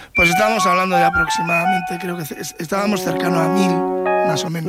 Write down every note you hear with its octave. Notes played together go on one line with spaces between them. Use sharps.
D7
F#5
C#6
G5
F6
A5
D#7
F#5
F#3
C#4
D#5 G#5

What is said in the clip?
Pues estábamos hablando de aproximadamente, creo que estábamos cercano a mil más o menos.